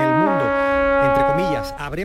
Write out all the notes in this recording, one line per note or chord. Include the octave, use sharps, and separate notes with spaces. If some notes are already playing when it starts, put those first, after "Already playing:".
Already playing: D#4
C#4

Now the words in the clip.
el mundo. Entre comillas, habré